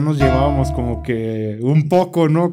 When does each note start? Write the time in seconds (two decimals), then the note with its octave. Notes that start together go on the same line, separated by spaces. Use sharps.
0.20 D2 E4 F5 C#6